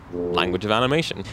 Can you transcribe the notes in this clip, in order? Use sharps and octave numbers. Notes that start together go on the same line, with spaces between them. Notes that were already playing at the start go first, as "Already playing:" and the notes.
F2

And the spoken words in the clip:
language of animation.